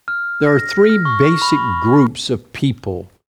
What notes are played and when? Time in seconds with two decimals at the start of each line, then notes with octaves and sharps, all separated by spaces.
0.08 F6
0.47 A#6
0.90 F6
1.05 C#6
1.42 B5